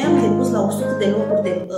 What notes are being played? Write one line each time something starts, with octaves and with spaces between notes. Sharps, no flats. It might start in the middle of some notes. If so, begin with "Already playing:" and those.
G#2 D#3 G#3 F4
C5
C#5
D#5
C#5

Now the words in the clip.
am depus la 100 de locuri de,